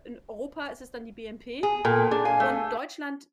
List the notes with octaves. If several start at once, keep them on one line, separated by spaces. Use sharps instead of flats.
G#4
A#2 A4 A#4 G5
D4 G#4
F5 G#5
A3